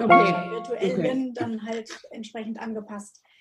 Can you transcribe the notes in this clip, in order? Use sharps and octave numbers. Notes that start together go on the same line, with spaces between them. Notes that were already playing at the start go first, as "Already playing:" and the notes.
F3 F5 C#6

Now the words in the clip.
Okay. virtuell okay. bin, dann halt entsprechend angepasst.